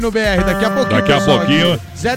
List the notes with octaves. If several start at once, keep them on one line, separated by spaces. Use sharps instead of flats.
G3 D5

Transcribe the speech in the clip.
no BR. Daqui a pouquinho, Daqui a pouquinho. aqui. Zé